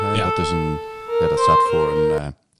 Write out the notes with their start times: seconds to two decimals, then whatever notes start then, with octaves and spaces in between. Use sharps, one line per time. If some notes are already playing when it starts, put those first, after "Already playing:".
Already playing: A4
1.08 A#4
1.38 C5
1.68 A#4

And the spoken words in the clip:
Hè? Ja. Dat, is een, ja, dat staat voor een